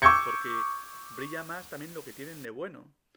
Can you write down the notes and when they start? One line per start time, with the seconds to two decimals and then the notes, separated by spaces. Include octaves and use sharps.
0.02 C#6 D6 E6 G6 G#6 C#7